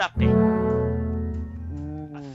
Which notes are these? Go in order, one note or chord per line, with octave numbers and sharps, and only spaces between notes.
E2 B2 F#3 A3